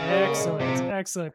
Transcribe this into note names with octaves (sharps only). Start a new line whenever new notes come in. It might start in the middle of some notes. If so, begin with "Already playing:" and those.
Already playing: C#3
G3
A#3
G#3
C3 F3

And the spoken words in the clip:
Excellent, excellent.